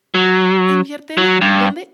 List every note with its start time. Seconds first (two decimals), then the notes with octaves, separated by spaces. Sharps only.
0.15 F#3
1.17 F#3
1.42 G2